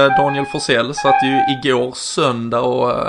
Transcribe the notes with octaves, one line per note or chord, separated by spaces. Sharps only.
G5
G#5
G#5
G5
G#5
G5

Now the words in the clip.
Daniel Forsell satt ju igår söndag och